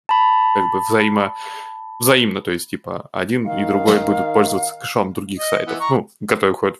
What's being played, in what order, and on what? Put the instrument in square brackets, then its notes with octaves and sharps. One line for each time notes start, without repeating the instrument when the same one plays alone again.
[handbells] A5 B5
[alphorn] D#3 [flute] F5
[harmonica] D#5
E3 B3
A#5 C#6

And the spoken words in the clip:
как бы взаимо, взаимно, то есть, типа, один и другой будут пользоваться кэшом других сайтов, ну, которые входят